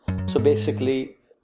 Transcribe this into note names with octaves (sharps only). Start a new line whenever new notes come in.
F#2
F#2
F#3
G#2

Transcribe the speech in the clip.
So basically,